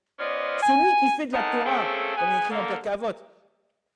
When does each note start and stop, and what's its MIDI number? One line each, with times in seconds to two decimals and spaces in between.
0.19 0.60 59
0.19 0.60 61
0.19 0.60 65
0.19 0.60 72
0.19 0.60 74
0.19 0.60 75
0.62 1.14 80
1.33 1.63 45
1.33 1.63 56
1.33 1.63 63
1.33 1.63 70
1.33 1.63 78
1.33 1.63 81
1.65 2.15 57
1.65 2.15 58
1.65 2.15 60
1.65 2.15 61
1.65 2.15 68
1.65 2.15 69
2.16 2.48 44
2.16 2.48 59
2.16 2.48 68
2.16 2.48 80
2.50 2.77 50
2.50 2.77 58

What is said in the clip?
Celui qui fait de la Torah, comme il est écrit dans Pirkei Avot,